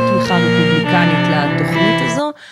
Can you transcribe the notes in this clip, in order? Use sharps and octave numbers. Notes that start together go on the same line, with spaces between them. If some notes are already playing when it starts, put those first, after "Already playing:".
Already playing: A#2 C5
F3 A#4
A#2
C3 F3 D4
C3 E3
E4